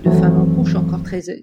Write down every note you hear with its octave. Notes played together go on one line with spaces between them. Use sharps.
F#2 D#3 E3 F#3 A3 C4